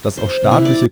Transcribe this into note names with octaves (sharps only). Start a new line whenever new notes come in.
C5
E4
D5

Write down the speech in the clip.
Dass auch staatliche mhm.